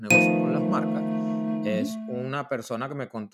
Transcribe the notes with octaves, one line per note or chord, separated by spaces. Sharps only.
D#3 F3 A3 B3 D#4 D#7